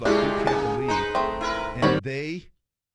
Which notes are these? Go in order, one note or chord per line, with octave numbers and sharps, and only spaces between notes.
C3 G#3 A3 D4 E4 F4 G4 G#4
C#3 A#3 G#5 A5
D#4 B4 C5 A#5
A3 C4
E4 A#4 B4
D#3 F#3 G3 C4 C#5 D5 B5